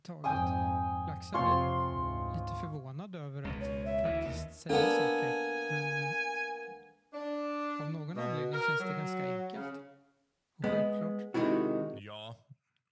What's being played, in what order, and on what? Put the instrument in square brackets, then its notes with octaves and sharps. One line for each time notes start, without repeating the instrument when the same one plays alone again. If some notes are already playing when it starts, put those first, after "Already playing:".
[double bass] F2 G#2 [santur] G5 G#5 D#6
[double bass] F2 C3 [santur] F4 C#5 C6
[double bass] D2 G#2
[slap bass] C#2 B2
[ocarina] C#5
E5
[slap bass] D2 E3
D#2
[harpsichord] A#3 B3 [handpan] D4 A4 [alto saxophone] G#5
[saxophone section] D4
B2
A#4
F#3
C#3
[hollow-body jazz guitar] G#3 B3
C3 D#3 G#3 E4 F#4